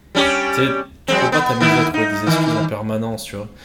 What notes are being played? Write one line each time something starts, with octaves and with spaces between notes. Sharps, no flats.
G3 C#4 G4
F#3 G#3 C4
B3
D#3 B3 E4
D#4
D#3 E3